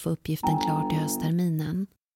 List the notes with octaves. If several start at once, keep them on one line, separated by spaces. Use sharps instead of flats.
G1 G5 G#5 A#5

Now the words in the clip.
få uppgiften klar till höstterminen.